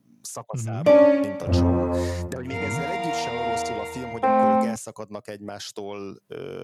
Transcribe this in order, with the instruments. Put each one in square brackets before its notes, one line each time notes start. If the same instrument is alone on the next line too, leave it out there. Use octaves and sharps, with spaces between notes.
[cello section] C#4 [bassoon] D4 [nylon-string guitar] D5
[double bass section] F2
[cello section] E2 A#4 F5
[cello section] A3 [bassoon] C4